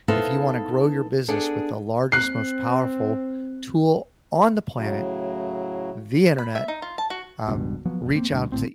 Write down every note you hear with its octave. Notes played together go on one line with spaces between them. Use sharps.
B3 D#4 E4 A4 C5 F5
B3 D4 G#4 A4
C4 F#6 C7
A2 C#3 F#3
B5
E5
D#4
F4
A5
F#4
E1 C#2 G2 B2
F3 F#3 B3
F1 A#1
A#3 C4
D2 G2 B2
G#1 C#2 A2 C4